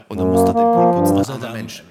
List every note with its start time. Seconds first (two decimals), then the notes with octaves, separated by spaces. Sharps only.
0.14 F#2
0.33 A#3
0.54 A#3
0.75 F3
0.95 G2